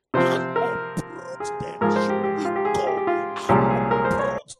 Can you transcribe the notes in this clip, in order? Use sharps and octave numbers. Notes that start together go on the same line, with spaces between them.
C3 F3 C4 C5
C5
A#4
G#4
G#2 F3 G#3 A#4
C5
G4
G4
F4
G4
G#4
G4
G4
F4
C2 A#2 F3 G#3 C#4 G4
G#4
A#4
C5
C#5